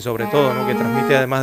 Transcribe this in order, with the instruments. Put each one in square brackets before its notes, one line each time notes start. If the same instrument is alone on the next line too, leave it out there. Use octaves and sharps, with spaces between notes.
[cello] G#3 [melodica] G#4
[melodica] A#4
A4
G#4
[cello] A#3 [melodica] A#4
[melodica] G#4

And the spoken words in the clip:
sobre todo, ¿no? que transmite además